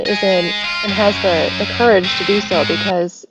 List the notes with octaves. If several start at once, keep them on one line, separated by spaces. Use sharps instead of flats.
D#5 G#5
F4
F#2
A3 C4
G#2 G#3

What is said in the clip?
isn't and has the the courage to do so because